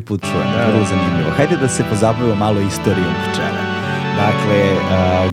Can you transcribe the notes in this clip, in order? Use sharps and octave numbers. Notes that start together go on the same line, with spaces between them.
G2 D3 G3 C#4 E5
F#5
E5
C#5
E4
E2 B2 G3 F#4
G4
F#4
E4
E2 D3 A3
G4
G2 F#3 A3 F#4
A4
F#4
G4
F#4
C#3 F#3 A3 G4
A4
D5
C#5
B4
C#5
F#2 D3 G3 B3